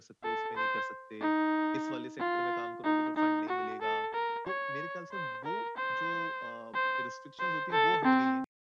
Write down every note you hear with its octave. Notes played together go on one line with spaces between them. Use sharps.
A4
C5
D#4
F4
D#4
D#4
F#4
A4
A#4
C#5
C5
A#4
C5
C5
C5
A4
C4